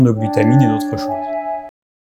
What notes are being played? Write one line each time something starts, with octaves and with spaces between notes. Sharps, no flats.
D4 C#5 G5
E5 G#5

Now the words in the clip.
de glutamine et d'autres choses.